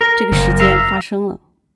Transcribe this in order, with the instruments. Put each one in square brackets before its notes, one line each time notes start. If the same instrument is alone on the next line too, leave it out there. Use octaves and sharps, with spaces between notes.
[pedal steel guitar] A#4
[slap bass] F#1 F#2
[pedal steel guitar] E5 F5 A#5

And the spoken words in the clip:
这个时间发生了。